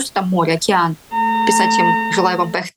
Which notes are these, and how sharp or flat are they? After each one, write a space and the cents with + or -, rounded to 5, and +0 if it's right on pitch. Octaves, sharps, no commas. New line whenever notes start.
A3 +0 A#5 -30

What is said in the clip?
что там море, океан, писать им «желаю вам поехать